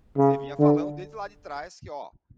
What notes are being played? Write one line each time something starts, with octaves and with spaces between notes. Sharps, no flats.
C#3
D3